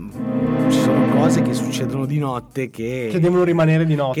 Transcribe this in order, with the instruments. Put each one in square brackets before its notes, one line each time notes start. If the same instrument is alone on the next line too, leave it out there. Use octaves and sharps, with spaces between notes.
[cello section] B2 D#3 A3 C4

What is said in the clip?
Ci sono cose che succedono di notte che, Che devono rimanere di notte.